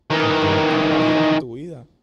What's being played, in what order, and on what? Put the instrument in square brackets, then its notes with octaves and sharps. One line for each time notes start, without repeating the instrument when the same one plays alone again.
[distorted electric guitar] D#3 E3